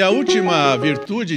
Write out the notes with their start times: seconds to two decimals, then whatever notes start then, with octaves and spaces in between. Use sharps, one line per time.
0.11 F#4
0.28 F#4
0.46 G#5
0.64 G#4
0.82 C#5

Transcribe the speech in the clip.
a última virtude